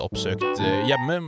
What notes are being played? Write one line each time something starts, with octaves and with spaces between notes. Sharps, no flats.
G#2 F#3 A4
D4 F#4 B4 G5
A2 D#3 A3 D4
C5
G5 A5 A#5